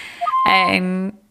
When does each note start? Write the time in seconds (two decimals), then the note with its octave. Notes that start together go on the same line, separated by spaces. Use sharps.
0.21 F5
0.26 D#6
0.32 C6